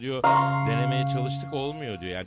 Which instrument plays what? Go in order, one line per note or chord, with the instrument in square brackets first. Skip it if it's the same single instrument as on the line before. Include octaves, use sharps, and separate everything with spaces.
[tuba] C#3 [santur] F5 C#6 [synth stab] A#5 C6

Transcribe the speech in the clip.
diyor denemeye çalıştık olmuyor diyor. Yani